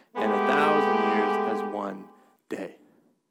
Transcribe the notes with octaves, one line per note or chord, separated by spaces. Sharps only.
G#3 A3 B3 G4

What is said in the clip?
and a thousand years as one day."